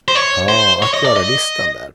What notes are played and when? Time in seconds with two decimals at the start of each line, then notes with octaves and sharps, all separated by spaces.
0.08 C5
0.15 C#5
0.48 C5
0.82 C#5
0.94 D#5
1.05 D5
1.16 D#5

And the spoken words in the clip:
Ja, att göra-listan där,